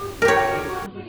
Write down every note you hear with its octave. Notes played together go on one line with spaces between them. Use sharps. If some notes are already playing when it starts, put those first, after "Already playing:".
G4 A#4 C#5